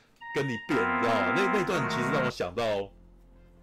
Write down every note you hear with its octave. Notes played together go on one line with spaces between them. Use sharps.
A#5
B3 C4 E4 F4 A#4
D#3 F#3 G#3 A3 F#4 A#4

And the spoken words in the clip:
跟你辩，你知道吗？那那段其实让我想到，